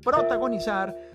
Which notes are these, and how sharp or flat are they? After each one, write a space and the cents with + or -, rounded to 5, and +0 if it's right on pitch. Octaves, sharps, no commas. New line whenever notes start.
F4 +0 A#4 +0 E5 +0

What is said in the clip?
protagonizar